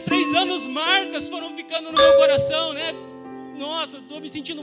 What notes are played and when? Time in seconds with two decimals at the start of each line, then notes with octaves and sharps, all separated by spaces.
0.11 D4 E7
1.97 C#5 D6